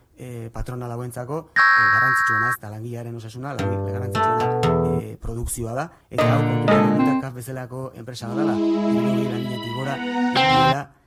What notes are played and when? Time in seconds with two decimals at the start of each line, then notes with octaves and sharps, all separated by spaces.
1.56 C#6 E6 G6 G#6 A#6
3.59 G2
4.15 A3
4.40 B2
4.63 E2
6.18 A#2 D3 D4 D#5
6.68 G#3 A4 D#5
6.99 C4
8.19 G#3 E4
9.24 B5
9.77 B3 F#5 A#5
10.36 D#2 D#3 C4 A#6